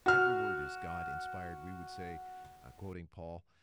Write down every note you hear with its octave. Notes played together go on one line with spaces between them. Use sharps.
F#4 F6